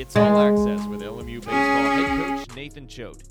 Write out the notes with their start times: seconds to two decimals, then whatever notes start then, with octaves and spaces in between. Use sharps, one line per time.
0.16 G#3
1.48 C#4 G#4